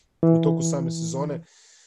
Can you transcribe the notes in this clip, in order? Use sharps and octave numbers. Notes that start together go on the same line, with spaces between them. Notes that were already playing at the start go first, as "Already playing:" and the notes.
E3